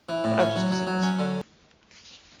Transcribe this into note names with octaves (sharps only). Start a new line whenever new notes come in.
E3
A2
C#4
F#3
F#3
F#3
C#4
D3